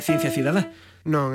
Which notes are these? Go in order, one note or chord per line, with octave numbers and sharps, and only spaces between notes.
E4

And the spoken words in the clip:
a ciencia cidadá. Non,